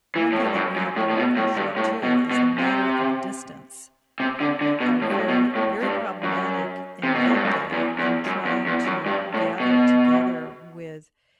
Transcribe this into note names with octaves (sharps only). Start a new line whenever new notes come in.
E3
A2
G2
F#2
F#2
A2
A2
B2
A2
G2
A2
B2
B2
C3
C3
D3
D3
B2
A2
G2
A2
B2
A2
G2
F#2
C3
B2
A2
G2
F#2
E2
E2
F#2
E2
E2
F#2
G2
A2
B2